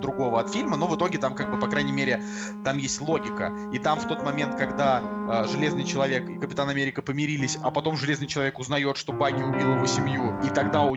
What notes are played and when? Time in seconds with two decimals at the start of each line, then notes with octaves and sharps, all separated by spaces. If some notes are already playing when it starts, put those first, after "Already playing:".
Already playing: G3
0.12 G3
0.34 G#3
0.54 G#3
1.40 G#3
3.11 G#3
3.97 A#3
4.19 C4
4.41 A#3
4.61 G#3
4.83 G#3
5.04 G#3
5.26 G3
5.47 F3
5.69 F3
7.39 D#3
9.10 A#2
9.28 C#3
9.32 C3
9.53 G3
9.75 A#2
9.96 G#2
10.18 G2
10.39 G2
10.61 G#2